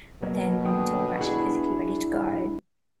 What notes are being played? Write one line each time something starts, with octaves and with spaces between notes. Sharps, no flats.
B2 F#3 A#3
D3 G5 D#6
D4 E4 F#4 G#4